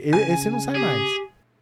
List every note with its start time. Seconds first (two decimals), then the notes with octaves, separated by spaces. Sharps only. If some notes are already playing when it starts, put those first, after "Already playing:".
0.13 C#3 G#5
0.75 G4 G#4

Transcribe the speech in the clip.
Esse não sai mais.